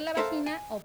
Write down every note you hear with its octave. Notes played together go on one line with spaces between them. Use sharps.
A4 A#4 C5 E5 F5 A5
G#5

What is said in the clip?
la vagina o